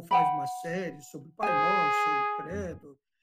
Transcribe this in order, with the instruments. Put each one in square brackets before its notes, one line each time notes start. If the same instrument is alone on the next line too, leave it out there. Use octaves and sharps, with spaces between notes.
[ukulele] F#5 G5 B5
[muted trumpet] G#4 [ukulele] C5 G#5